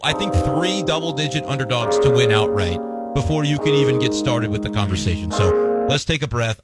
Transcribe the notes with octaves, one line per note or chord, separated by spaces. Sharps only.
G2 F3 C4 D#4
C#3 G3 A#3 F4
G#2 D#3 G#3 D#4
A#2 G#3 C4 F4